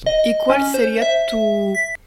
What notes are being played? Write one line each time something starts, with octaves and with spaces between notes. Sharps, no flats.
D#5
C#4
C5
E5
B6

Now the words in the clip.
tú. ¿Y cuál sería tu